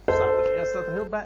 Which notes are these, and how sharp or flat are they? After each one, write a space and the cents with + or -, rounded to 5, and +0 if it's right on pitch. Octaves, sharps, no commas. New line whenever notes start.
A4 +5 C5 -15